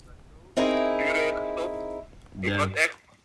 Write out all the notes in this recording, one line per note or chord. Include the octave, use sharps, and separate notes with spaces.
C4 D#4 E4 G#4 A#4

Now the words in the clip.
uren in gestopt. Ik Ja. was echt,